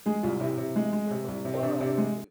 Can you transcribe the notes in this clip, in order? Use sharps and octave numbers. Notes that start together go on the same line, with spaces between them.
G#3 G#4
C2 F4
C3 E4
C3
G#3
G#3
C3
C2
C3
C4
C3 D4
C3 D4
C4
G#3